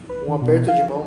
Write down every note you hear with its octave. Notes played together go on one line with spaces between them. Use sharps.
B4
D#3
B2
F5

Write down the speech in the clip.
um aperto de mão